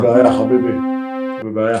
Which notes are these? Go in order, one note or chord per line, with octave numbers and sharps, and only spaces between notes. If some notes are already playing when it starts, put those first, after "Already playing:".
C4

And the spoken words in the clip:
בבעיה חביבי, אתה בבעיה.